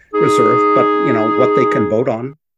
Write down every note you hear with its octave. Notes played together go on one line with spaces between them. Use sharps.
D#4 G#4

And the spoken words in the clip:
Reserve, but you know what they can vote on